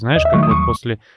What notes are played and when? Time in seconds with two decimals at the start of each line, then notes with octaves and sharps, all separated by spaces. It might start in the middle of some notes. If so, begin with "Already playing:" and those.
0.16 D#2 D#5
0.25 E5
0.34 D#3 F#3 A3 C#6
0.43 D#6
0.51 D#2 C#6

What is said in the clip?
Знаешь, как вот после